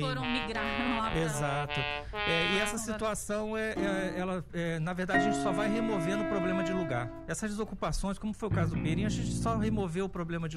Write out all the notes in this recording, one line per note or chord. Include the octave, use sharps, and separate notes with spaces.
D#3
C#3
E2
D3
D3
G#3
C#3 F3 G3 D#4 F4
C#3 E4 F5 A#6
E4
G#1 G#2 F3
A#1 C3